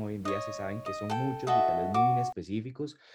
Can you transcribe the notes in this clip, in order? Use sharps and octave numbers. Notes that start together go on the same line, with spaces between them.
C#5 D#5
D#5
A4 G5
F#4 A4 D#5 E5
F#4 D6